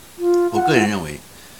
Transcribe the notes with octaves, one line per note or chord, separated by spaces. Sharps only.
F4
F#5
E4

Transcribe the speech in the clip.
我个人认为，